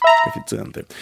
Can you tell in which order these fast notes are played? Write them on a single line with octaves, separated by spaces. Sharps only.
B5 E5 A#5